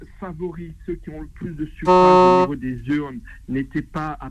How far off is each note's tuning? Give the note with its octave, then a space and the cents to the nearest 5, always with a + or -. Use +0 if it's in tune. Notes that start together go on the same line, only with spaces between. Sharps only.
F#3 -25